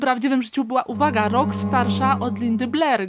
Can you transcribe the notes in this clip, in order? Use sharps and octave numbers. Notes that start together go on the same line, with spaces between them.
G2 G#3